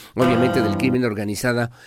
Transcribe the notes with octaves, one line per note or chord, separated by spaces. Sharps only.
E2 G2 F3